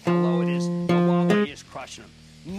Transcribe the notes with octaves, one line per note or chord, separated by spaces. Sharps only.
F3
F3
G#3